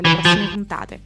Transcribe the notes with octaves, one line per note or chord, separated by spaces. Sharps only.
E3
F3